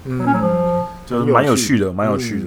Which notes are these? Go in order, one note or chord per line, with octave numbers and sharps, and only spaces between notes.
F#3
C#4
F#3
F3